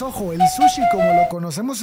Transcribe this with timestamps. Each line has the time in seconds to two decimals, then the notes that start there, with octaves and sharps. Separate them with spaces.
0.40 F#5
0.61 F#5
0.81 F5
0.98 E5
1.10 F5